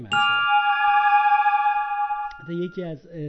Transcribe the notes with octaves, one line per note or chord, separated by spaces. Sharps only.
G#5 D6 F6 F7